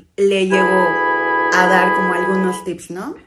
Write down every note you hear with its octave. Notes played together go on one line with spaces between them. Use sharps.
D2 E3 E4 G#4 G#5 B5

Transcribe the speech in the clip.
le llego a dar como algunos tips, ¿no?